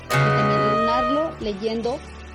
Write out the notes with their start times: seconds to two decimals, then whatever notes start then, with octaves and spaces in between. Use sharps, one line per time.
0.10 C#3 F#3 B3 D#5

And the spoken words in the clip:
y terminarlo leyendo